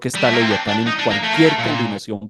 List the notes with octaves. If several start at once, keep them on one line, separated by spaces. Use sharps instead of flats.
G3
A3
A#3
C4
D4
D4
D#4
D4
A#3
A3
A#3
A3
A#2